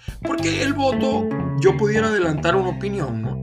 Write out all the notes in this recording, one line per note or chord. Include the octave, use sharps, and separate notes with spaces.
E4
A3
C#3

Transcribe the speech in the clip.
Porque el voto yo pudiera adelantar una opinión.